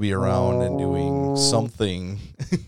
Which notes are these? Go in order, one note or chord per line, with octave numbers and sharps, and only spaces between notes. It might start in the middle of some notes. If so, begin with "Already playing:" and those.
B2
C#3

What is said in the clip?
be around and doing something.